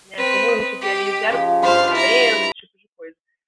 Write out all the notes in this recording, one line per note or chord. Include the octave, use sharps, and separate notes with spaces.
C4 B4
D#5
G4
C#3 F3
G2 F4 C5 F5 B5
E4 A#5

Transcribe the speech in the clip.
Né? Comum a gente ver ali 0% parabeno, esse tipo de coisa.